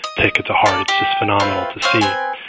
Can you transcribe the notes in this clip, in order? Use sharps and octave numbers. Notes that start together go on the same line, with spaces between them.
D#5
A#3 A4 D5 A5
G4
A3 C4 F4 B4
C4 C5 C#5 F5
B3 C4 G#5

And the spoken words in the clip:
take it to heart. It's just phenomenal to see.